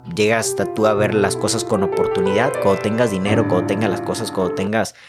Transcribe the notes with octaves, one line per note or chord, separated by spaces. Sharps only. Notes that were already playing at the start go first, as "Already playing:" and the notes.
Already playing: C2 B2
G4
F4
G4
B1 B2 F4
A4
G4
E4
F4
G4
A4
G4
B4
C5
D5
E5
A1 G2 D3 D5
E4
F4
E4
F4
A4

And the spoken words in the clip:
llegas hasta tú a ver las cosas con oportunidad, cuando tengas dinero, cuando tengas las cosas, cuando tengas